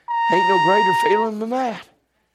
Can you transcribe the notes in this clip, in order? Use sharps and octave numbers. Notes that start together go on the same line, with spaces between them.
A#5